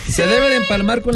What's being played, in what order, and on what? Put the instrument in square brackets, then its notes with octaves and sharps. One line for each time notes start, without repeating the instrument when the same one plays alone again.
[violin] C#5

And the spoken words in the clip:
Se debe de empalmar con